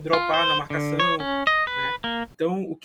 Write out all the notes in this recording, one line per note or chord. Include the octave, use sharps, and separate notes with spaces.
F4
C5
D3
C#5
C#4
D#5
B4
A#3